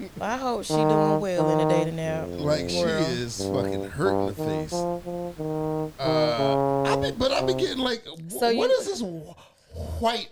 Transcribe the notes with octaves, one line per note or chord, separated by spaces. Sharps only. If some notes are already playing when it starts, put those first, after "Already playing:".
D#3
D#3
F2
G2
G2
D#3
F3
F3
D#3
D#3
C#3
C3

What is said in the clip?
I hope she doing well in the dating app. Like she is fucking hurt in the face. Uh, I be, but I be getting like, wh- So what you- does this wh- white